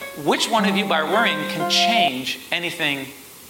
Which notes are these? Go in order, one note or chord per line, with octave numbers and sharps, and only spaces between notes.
C#5
B5
G3
C5
F4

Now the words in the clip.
which one of you by worrying can change anything